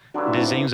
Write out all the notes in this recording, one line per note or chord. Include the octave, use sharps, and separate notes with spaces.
G2 D3 F#3 D4
E4
C4
C4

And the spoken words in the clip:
Desenhos